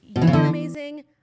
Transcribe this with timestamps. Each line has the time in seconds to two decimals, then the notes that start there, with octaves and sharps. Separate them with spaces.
0.16 B2
0.22 E3
0.27 C#3
0.33 D3